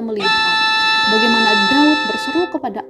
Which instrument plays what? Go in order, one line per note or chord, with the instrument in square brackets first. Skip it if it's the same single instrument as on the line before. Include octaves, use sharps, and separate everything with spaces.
[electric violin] A5 E6